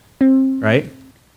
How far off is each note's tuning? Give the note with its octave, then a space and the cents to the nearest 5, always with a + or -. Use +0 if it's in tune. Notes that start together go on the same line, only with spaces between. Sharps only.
C4 +25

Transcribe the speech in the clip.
Right?